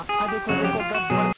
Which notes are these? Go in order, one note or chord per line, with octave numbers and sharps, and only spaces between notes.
G#4
G4
F2 C#3 F#3 F#4
G4
F4
F#4
B2 F#3 G#4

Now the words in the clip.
అదేకో దేకో గబ్బర్